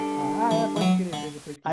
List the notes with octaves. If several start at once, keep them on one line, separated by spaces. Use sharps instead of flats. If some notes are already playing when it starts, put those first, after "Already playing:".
Already playing: G3 D4 A4
E3
E3
F#3
D3